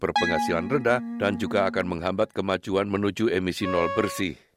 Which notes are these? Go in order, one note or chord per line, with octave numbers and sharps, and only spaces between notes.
A#3 G#5 B6
C#5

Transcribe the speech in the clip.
berpenghasilan rendah dan juga akan menghambat kemajuan menuju emisi nol bersih.